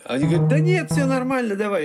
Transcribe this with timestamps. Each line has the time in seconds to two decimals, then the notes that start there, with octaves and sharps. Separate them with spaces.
0.23 E3
0.34 D#3
0.91 E3